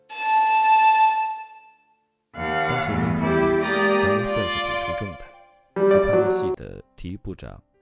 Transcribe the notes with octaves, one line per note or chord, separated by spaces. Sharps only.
A5
D#2 F5 F#5
E2 G2 A3 B3
G3 E4 G4
G#3 A#3 G4 D5 A#5 D#6
F4 D5
G3
D5
F#3